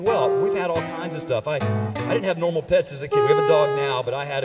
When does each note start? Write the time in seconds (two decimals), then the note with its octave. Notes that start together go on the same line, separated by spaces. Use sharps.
0.06 F3 G4
0.75 E3 C4 D#4
1.60 G#2 B2 A3
1.95 B2 D4
3.12 G#4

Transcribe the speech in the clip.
well. We've had all kinds of stuff. I, I didn't have normal pets as a kid. We have a dog now, but I had